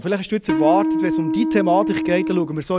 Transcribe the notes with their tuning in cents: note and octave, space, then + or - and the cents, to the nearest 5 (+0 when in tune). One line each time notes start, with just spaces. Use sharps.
D#4 +35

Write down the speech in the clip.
Vielleicht hast du jetzt erwartet, wenn es um diese Thematik geht, dann schauen wir so